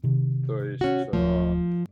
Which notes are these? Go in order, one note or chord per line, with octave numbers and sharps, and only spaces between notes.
C3 D#3
C#4 F#4
D1 E2 F3 A3